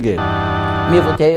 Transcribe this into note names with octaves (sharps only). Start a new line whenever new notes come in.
E2 G2 D4 D#4 F#5 A5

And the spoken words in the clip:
gehen. Mir wird ja